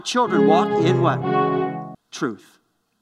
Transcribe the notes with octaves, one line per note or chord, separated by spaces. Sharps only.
C#3 F3 G#3 G#4
C3 E3 G3
C#3 E3 G#3 F#4